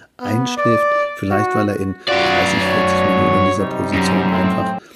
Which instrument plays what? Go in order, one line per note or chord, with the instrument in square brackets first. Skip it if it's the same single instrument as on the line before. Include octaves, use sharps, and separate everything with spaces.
[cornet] B3
D5
F#4
[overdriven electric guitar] F#2 D5 [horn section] F4 F#4
[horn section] F#4 C#5
C3 G3 D#4
[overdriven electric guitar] F#2
[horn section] A2 C4